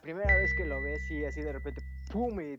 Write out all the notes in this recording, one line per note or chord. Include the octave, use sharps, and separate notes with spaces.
C2 B6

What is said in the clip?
primera vez que lo ves, sí, así de repente, ¡pum! Y